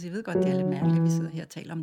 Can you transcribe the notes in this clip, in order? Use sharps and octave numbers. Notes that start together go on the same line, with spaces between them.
F#3
E3